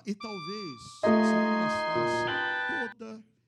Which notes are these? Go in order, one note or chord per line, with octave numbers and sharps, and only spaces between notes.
D6
A3 D#4 F4 D#5 G#5 C6
A#2
B4 G5 A5 F#7 G7